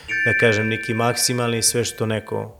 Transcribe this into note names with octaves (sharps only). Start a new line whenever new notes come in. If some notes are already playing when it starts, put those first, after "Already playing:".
G6 A6 C#7 D7 F7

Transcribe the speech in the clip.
da kažem, neki maksimalni sve što neko...